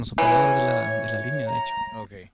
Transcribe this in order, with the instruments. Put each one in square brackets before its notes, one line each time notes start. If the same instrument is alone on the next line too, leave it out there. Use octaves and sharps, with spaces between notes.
[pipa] E3 [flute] C#5
[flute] A#5